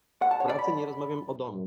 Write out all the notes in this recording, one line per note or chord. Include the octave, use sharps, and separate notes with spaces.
F#5
A5
C#5
D5
B5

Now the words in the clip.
w pracy nie rozmawiam o domu.